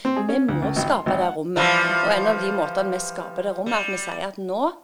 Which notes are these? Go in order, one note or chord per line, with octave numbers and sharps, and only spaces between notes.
C4
G#4
C#4
D2
C#2
G#1
C6
G#1
F#5
E3 F3 G3
G3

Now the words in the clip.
Vi må skape det rommet. Og en av de måtene vi skaper det rommet, er at vi sier at nå